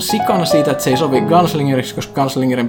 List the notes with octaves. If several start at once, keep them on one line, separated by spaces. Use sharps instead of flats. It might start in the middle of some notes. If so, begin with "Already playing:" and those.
Already playing: F#3
G#5
F#5
E5
D5
G#5
A2 E3 G#3 G#5